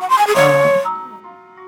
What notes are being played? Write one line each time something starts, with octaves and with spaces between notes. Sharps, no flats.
F#5
C6
G#5
G#4
C#5